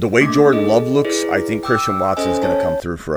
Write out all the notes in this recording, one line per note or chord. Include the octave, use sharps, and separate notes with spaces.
A3 A#3 D4 D6
G#4 A4 D#5
E4 G#4 B4 D5
G5 D6 E6
C#4 A4 C5 D#5 G#5
C#5 A5